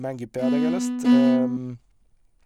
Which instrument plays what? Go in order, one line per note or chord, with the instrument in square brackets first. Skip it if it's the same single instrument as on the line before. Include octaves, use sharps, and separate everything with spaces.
[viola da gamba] B3
B3